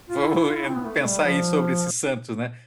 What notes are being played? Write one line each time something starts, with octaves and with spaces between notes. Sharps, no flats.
F4
E4
E4
F4
E4
C4
B3
A3
G3
F3